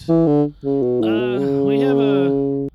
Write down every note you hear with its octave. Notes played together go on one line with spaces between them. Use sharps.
E3
D3
C#3
B2
A2
B2
C#3